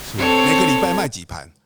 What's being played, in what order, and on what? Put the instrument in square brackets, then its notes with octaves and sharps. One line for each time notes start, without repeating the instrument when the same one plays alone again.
[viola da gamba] C4 A4 C#5